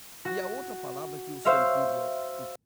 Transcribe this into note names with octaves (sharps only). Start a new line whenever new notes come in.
F#4
C5 C#5 E5 F5